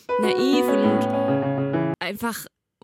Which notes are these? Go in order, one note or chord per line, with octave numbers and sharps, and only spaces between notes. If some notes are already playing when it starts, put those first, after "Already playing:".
B4
F#4
F#4
B3
C#4
A2
A2
C#4
C#3
C#3
C#3
E3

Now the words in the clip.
naiv und einfach